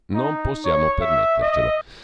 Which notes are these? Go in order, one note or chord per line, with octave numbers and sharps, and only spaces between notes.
D#4
C#5
E5
D#5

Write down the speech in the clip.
Non possiamo permettercelo.